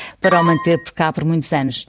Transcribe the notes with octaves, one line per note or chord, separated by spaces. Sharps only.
A#6
D6
B5
C6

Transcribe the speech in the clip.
para o manter por cá por muitos anos.